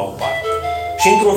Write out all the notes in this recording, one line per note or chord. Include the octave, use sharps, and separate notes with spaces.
E5
A4
F5
A5